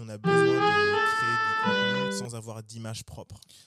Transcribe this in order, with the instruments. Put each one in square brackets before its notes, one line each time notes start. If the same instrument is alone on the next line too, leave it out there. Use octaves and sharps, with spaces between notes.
[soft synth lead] E3 [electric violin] G4
[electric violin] G#4
A4
[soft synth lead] G3 [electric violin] B4